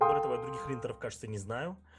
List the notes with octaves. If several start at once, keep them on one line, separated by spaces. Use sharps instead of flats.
A4 F5 G5 C6 D#6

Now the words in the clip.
Более того, я других линтеров, кажется, не знаю.